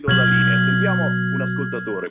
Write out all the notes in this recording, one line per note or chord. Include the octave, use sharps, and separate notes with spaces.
B2 F#3 F6 G#6 F#7